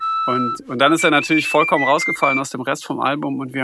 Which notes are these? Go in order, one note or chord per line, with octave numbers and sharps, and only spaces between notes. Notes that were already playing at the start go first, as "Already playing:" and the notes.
Already playing: E6
E6
D7
D7
E7
D7
E7
D7
B6
C7
D7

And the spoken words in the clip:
Und, und dann ist er natürlich vollkommen rausgefallen aus dem Rest vom Album und wir